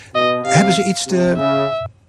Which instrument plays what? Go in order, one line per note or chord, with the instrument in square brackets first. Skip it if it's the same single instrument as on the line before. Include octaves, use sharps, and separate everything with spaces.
[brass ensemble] B2 [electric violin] D#5
[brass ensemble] C3 [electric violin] F5
[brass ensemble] C3
[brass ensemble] C#3 [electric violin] E5